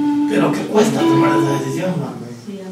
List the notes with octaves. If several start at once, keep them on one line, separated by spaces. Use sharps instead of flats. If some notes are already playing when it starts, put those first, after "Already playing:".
Already playing: D4
E4